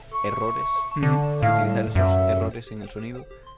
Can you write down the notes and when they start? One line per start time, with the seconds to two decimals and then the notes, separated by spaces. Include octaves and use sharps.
0.14 C#6
1.03 D3
1.42 A2 F5
1.65 G3
1.95 F#2 E5